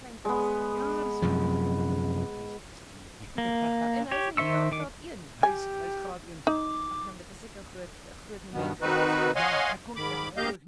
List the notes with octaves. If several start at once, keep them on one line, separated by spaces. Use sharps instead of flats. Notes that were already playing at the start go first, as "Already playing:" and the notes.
G#3 B3
F#2 C3 F3
A#3
G4 C#5
D#3 C5 E5 C#6 E6
D#3 D6
G4 G#5
D#4 D6
G2 B2 D#3 B3
D#3 C4 D#4 F#4 B4
C#5 D#5 F5 F#5 G#5 C6
G#2 D#3 B5 D6
D2 A#3 G4 D#5 F5 G6